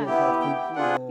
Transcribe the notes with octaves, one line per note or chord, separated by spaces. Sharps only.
B3 E4 G4
G5
D4 F4 G#4 F#5